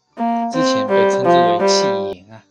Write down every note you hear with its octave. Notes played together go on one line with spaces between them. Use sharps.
A#3
C4
G3
F3
G3